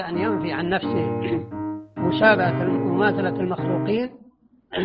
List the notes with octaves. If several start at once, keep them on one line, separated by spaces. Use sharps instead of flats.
G#2
G2 A#2
G#2
G#2 C3
A#2 C#3
G#2 C3
A#2 C#3
A#2 C#3
C3 D#3